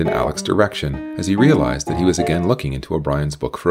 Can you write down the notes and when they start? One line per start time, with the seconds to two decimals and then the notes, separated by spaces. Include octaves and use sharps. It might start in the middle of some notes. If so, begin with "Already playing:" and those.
0.05 A3 F#4 G#4 D#5 E5 F#5
0.35 G3
0.93 D#4
1.37 F#3 D4 A5
1.87 F2 A2 F4 G#5
2.18 F#4 A4 D5 F5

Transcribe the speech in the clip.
in Alec's direction as he realized that he was again looking into O'Brien's book for